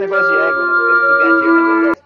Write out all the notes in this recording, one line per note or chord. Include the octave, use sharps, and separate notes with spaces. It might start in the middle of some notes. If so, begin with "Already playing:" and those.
Already playing: G4
C#5 D6 F6
F4
F4
A#4
C#5
E4
E4
A4